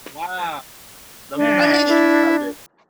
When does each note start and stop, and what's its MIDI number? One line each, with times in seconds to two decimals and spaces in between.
1.36 2.49 62
1.89 2.36 64